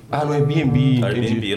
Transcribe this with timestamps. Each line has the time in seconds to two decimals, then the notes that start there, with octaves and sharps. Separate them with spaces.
0.10 D3
0.69 D3
0.96 B2